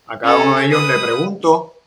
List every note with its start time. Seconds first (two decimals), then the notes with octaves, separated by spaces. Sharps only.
0.24 C#4 A4
0.71 B4 D#6